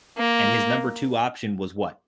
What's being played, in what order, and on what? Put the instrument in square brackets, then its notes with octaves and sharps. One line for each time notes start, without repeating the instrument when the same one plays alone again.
[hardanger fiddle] A#3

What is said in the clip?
And his number two option was what?